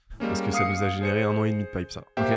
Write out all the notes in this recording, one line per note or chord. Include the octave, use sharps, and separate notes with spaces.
G3 G#3 A#3 C#4
F5 D#6 C7 C#7
G#4 C5 C#7
A#3 G4 C5 E5 G5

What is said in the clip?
parce que ça nous a généré un an et demi de pipe ça. Ok.